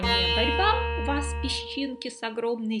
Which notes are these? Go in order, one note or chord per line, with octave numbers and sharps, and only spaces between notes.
D2 A#3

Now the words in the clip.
не борьба вас, песчинки, с огромной